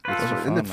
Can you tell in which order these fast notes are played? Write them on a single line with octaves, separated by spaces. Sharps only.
B4 F4 A4